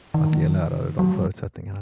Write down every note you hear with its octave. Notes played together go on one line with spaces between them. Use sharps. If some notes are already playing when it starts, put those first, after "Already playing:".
D#3
F#3